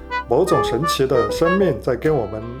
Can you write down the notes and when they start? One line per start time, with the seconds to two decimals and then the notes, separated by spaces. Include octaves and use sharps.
0.11 B4
0.47 D#5
0.52 G#4 D5
0.83 D5
1.14 A#4 D#5
1.29 B4
1.45 C#5
1.61 C#5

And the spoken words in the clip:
某种神奇的生命在跟我们